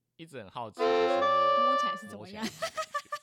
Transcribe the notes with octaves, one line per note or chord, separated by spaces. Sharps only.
C4 F4 A4
C#5
D5